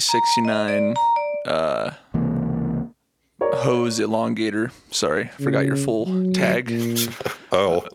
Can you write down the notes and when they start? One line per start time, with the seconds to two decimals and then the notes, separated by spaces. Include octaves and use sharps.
0.09 A#5
0.45 D#5
0.68 D5
0.96 A#5
1.16 D5
2.14 C#2 C3 E3 A#3
3.41 A#4 C#5 D5
5.40 C#3
6.07 F#3
6.67 A#2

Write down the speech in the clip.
sixty nine, uh, hose elongator. Sorry, I forgot your full tag. Oh,